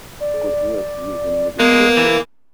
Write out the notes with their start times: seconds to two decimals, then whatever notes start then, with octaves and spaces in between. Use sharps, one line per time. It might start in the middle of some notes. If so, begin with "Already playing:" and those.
0.20 D5
1.60 G#3 A#3 B3
1.97 E3